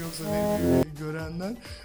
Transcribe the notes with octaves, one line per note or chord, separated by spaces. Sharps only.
G#3
F2
F2
C3